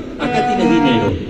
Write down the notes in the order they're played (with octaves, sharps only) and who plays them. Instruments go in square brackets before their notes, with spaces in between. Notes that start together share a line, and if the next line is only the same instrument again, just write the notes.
[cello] B3
A#3